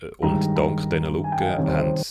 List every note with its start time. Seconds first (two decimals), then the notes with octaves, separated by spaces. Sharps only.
0.23 G2 D#3 G#3 A#5
0.56 A#5
1.24 G#5
1.32 G5
1.41 F5
1.49 D#5
1.57 C3 D#3 G3 C#5
1.68 C5
1.79 C5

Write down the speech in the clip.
und dank diesen Lücken haben